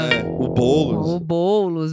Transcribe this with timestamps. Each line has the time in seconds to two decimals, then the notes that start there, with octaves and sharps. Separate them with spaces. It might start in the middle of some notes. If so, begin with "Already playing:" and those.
0.11 F#1 E2 A#4